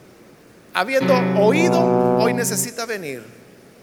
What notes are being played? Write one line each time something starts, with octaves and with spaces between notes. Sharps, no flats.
C3 F#3
B2